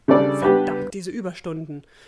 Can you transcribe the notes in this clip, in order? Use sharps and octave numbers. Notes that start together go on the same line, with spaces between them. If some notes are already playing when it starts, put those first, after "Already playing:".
C#3 G3 D4 A4 D5
G3 B3 D4 G4 B4